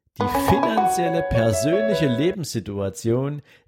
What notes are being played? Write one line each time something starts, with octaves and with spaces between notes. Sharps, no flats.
B3 B5
C#4
C#4 G#5
E4
F#4 F#5
C#5
C#5
E5
C#5
B4